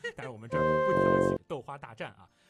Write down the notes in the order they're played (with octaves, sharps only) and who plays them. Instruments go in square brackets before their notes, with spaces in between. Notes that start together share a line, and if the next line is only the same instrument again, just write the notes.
[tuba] D#2 [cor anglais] C5
[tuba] F#1